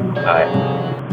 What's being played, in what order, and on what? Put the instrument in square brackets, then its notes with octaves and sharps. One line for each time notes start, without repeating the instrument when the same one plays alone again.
[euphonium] F2 [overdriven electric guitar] F#4 C#5 [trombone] G#4 [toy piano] D5